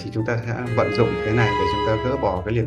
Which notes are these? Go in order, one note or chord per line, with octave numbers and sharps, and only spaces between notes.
G#4
A#3
B5
E4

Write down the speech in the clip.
thì chúng ta sẽ vận dụng cái này để chúng ta gỡ bỏ cái niềm